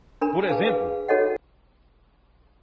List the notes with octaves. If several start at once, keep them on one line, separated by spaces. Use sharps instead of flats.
D4 A#4 B5
G#4 B4 F5 A5
G#4 B4 F5
D#4 F#4 A4 C#5 D#5 F#5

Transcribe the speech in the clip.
Por exemplo,